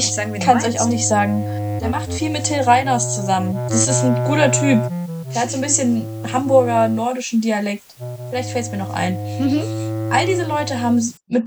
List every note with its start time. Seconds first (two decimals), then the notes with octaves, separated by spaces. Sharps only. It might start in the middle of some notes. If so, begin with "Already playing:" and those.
Already playing: G#2
0.78 G#2
1.80 F2
1.93 G#2
2.07 F2
2.20 G#2
2.84 B2
3.35 G#2
3.53 B2
3.69 A2
3.87 B2
4.90 F3
5.07 E3
5.24 C3
5.42 A2
6.44 A2
8.00 B2
8.17 B2
8.33 G#2
9.54 A2
10.57 G#2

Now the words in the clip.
nicht Ich sagen, wie kann es euch auch nicht sagen. Der macht viel mit Till Reiners zusammen. Das ist ein guter Typ. Der hat so ein bisschen Hamburger nordischen Dialekt. Vielleicht fällt es mir noch ein. Mhm. All diese Leute haben mit